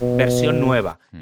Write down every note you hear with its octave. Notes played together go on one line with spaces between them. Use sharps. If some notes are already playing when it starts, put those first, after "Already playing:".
Already playing: B2